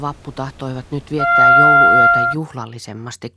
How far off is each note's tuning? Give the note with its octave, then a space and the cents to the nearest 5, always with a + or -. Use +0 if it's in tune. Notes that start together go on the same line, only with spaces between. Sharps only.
F5 -10